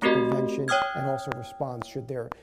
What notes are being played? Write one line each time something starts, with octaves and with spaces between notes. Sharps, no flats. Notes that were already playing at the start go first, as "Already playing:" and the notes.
A3 C4 F#4 G4 A#4 D#5
C#5 G5 D#6 F6 G#6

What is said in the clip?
to prevention and also response should there,